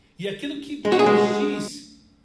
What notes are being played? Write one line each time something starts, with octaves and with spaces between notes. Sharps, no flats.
G#3
F#4
G#4
G#3